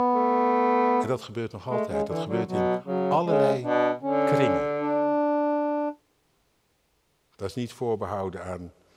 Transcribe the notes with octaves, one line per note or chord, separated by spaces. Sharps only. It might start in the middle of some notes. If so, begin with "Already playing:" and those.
Already playing: B3
A3
G#3 A3
C#3 G#3
D3 E3
D3 F#3
B2 F#3
C#3 F#3
C#3 G#3
B2 D4
D3 C#4
D4